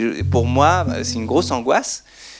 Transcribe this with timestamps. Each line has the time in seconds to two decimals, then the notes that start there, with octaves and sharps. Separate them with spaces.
0.20 F#2 C#3
0.87 B3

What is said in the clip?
pour moi, c'est une grosse angoisse.